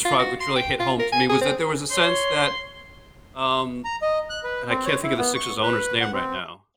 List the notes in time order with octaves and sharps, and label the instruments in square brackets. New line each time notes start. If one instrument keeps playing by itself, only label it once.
[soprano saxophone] F4
F#4
C6
G5
F4
A#4
G#5
G#4
C4
[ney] C#5 [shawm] C6
[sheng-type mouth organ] A#5
D#5
F#6
B4
C4
C#5
E4
B3
C#6
B4
F#5
C4